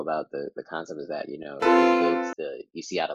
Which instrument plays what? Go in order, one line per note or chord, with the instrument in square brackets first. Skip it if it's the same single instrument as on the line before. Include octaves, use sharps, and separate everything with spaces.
[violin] C4 F4 [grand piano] A4 B4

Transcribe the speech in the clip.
about the the concept is that you know it builds the you see how the